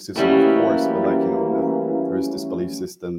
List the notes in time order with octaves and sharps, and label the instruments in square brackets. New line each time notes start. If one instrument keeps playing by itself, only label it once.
[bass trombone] E3 [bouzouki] F#3 G3 E4 [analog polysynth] A3 C#4 [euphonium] A#3